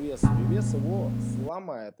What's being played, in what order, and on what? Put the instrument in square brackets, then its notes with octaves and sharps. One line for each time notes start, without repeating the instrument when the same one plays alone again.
[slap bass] A#2 G#3 C4